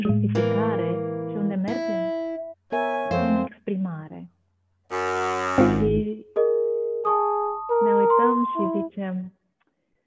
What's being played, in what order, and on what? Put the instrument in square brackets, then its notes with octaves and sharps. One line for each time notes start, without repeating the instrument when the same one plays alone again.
[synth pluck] A2 G#3
[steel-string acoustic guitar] E3 A#3
E4
[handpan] B3 A#4 E5 [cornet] C#5 [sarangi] G#5
[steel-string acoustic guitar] F2 C5 [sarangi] C4 [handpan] A4 F5
[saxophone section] F#2
[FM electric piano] G#1 G#2 D#3 [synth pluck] C4 F4
[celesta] G#4 A#4 D#5
[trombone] G#4 [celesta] A5 C#6 D#6
[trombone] A#4
[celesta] C6
[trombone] E4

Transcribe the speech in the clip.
justificare și unde mergem? În exprimare. Și ne uităm și zicem,